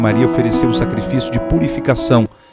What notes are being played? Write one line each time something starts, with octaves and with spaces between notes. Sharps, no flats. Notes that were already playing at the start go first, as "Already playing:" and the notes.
Already playing: E3
B3
E4
B3
F#3
F#3
E4
E4
C#4
C#4
E4